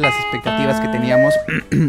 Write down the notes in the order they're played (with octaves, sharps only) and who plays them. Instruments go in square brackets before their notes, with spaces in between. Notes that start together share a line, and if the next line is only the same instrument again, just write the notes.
[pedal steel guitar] G#4
A3
[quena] D#5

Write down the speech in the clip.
las expectativas que teníamos.